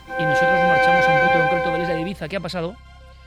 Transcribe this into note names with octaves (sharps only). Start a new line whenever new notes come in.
C5 G5